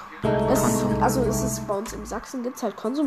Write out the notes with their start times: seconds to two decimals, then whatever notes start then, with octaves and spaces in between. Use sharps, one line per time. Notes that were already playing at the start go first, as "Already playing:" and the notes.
0.24 C2 G#3 A3 D#4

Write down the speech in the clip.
Es Konsum. Ist, also es ist bei uns in Sachsen gibt es halt Konsum.